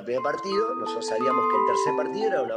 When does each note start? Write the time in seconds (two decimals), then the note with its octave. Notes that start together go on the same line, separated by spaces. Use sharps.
0.18 A4 C6
0.35 E4
0.51 E4 D#6
0.69 B3
0.86 A4 A5
1.02 A4
1.08 A5
1.20 B3 D#6
1.30 C6
1.36 A4
1.44 C6
1.53 G4 B5
1.70 G4
1.87 C4 A5
2.05 E4
2.21 G4 G5